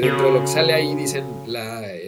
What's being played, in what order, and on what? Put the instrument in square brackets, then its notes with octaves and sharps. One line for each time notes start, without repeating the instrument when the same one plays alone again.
[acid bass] C#3 [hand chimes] F#4 A4